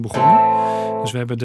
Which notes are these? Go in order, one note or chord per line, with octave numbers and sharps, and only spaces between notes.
A2 E3 A3 C4